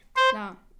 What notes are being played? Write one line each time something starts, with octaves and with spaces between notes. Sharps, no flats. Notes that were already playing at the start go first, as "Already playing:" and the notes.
C5